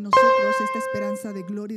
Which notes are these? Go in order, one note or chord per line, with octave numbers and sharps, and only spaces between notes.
C5 C6